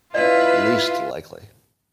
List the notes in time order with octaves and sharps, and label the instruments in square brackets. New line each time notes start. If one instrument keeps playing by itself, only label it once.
[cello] E4 B4 [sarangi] F4 [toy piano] D5 D#5